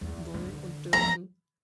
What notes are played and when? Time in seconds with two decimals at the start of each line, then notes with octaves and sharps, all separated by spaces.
0.01 E2
0.34 D3
0.93 F3 B3 A#5